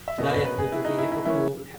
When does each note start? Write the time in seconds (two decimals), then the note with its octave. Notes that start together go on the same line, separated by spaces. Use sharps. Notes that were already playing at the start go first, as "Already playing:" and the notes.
0.08 E5
0.18 B2 A#3 C#4 D#5
0.32 B4
0.45 B4
0.58 G#4
0.72 E4
0.85 D#4
0.99 E4
1.12 E4
1.25 E3 A#3 C#4 E4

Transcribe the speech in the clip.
لا يثبت فيه حكم